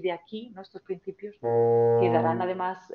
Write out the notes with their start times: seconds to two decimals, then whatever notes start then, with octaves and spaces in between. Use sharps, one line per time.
1.43 A#2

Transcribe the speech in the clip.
de aquí nuestros principios que darán además